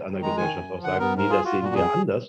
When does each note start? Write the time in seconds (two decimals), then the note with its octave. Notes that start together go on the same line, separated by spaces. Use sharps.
0.09 D#3
0.23 G#3 A#5
0.38 D#3 G#5
0.53 F#2
0.68 F3
0.83 D3 F#5
0.99 B3 A#4
1.14 G#2 A#4
1.30 F4 G#4
1.44 F4 F#4
1.59 A#2 F#4
1.75 F2 G#4